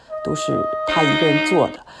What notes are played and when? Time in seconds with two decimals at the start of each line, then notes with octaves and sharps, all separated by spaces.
0.11 D#5
0.89 D#4